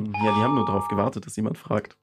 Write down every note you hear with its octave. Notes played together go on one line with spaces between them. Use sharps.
G#5
A#5
D6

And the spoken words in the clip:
Mhm. Ja, die haben nur darauf gewartet, dass jemand fragt.